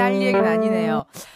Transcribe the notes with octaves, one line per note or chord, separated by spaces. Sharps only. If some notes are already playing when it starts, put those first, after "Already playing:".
Already playing: G3
G3
A3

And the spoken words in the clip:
할 얘기는 아니네요.